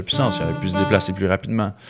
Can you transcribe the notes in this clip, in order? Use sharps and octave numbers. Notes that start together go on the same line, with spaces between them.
A2 C#3 D4
F#3
E3
B2 D3
C#3 E3
D3 F#3
E3 G#3 D4
B2 D3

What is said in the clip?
puissance, il aurait pu se déplacer plus rapidement,